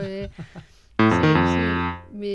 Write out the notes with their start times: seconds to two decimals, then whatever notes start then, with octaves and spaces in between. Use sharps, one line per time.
0.99 A2
1.11 F2
1.23 D#3
1.35 F2